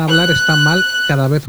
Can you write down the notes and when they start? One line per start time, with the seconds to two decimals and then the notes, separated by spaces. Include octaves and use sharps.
0.11 F#6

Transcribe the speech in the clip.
hablar está mal cada vez